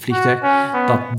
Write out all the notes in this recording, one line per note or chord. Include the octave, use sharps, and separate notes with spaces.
F#4
C#4
B3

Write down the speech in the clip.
vliegtuig, dat